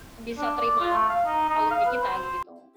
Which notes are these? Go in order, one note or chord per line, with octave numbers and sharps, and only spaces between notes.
D4
D5
F4
A3
F5
D#4
D#4
F5
B4
C5
C5